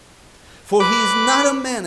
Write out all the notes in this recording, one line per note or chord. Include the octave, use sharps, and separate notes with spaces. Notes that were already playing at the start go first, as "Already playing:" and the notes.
B4 D6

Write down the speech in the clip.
For he is not a man